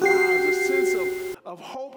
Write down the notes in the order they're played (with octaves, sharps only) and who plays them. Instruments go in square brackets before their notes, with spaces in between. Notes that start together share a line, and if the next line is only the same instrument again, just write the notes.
[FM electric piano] F#4 G4 C7